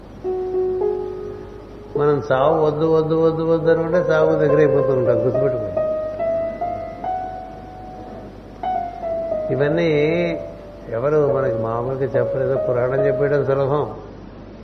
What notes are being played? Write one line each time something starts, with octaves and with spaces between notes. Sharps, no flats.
F#4
F#4
G#4
A4
A#4
C5
C#5
C5
C5
D5
D#5
D#5
E5
F5
F#5
F#5
F5
E5
D#5
D5
C#5
C#5
D#5
D#5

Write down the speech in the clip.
మనం చావు వద్దు వద్దు వద్దు వద్దు అనుకుంటే చావు దగ్గర అయిపోతూ ఉంటాం గుర్తుపెట్టుకోండి. ఇవన్నీ ఎవరు మనకి మామూలుగా చెప్పలేదో పురాణం చెప్పేయడం సులభం.